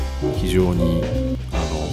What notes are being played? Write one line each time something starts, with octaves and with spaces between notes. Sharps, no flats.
C#3 D#4 F#4
B3 C5 C#5
C4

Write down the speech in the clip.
非常にあの